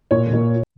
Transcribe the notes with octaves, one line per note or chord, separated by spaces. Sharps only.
A#2 C#5
A#2